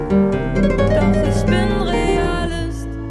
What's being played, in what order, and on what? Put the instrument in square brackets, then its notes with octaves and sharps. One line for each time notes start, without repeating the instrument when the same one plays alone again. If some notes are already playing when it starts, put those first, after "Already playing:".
Already playing: [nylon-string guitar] D#2 A#4
G3
C3
G3 C5
C#5
C5
G#2 C#5
D#5
G3 F5
D#5
G#2 C#5
C#5
G#3 C5
C#3
C5
D#3 A#4
G4
D#2
F4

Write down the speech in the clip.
Doch ich bin Realist,